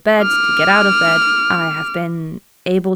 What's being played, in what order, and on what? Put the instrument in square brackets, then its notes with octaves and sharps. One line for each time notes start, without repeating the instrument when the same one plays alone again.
[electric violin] D6 F6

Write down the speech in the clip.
bed, to get out of bed. I have been able